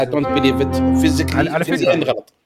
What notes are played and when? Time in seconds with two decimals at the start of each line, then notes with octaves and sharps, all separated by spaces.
0.22 F2 C3 C4
0.71 C4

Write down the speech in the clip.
I don't believe it physically على غلط.